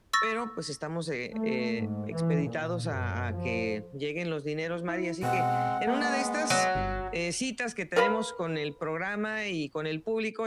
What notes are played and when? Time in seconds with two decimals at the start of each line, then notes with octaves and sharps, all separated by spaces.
0.13 C#6 E6 A6 A#6
1.34 A3
1.77 G#2
2.13 E3
2.43 A#2
2.88 F#2
3.30 F3
4.89 E4
5.23 B2 G#3 C4 F#5
5.87 G#3 A#3 B3
6.50 F#3
6.75 G1
7.96 A#4 B4 F5 B5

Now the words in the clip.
pero pues estamos eh, eh, expeditados a, a, que lleguen los dineros, Mari. Así que en una de estas eh, citas que tenemos con el programa y con el público.